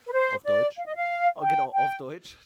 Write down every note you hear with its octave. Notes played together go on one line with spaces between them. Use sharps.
B4
C5
D5
F5
D#5
F5
G5
G5